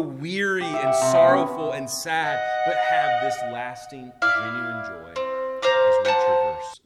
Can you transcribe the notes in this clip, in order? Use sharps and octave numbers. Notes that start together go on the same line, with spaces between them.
G4
E5
F#5
C3
B3
C#4
D#5 F#5
E4 D5 F5
C4
C5 F5 A#5 D6
C5 F#5 G#5 A5